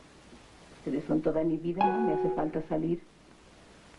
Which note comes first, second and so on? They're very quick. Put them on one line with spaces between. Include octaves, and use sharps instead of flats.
G#5 F#4 B4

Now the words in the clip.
Ustedes son toda mi vida, no me hace falta salir.